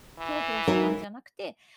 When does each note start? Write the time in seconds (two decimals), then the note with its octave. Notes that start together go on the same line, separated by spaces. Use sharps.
0.19 E3
0.67 F#3 D#4 A#4